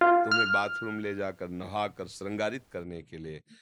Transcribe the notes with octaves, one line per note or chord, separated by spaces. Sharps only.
F4
F6